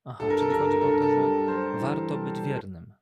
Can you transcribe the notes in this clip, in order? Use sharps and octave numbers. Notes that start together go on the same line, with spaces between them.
G2 A4
A#4
A4
G2 A#4
A4
A#4
G2 A4
A#4
A4
G3
G3 C5
E3
G3
E3